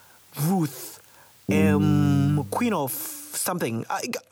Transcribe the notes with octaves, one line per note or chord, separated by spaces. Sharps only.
G2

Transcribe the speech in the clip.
Ruth, um, Queen of something.